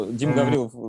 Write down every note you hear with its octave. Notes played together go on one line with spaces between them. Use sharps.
B2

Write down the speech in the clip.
Дим Гаврилов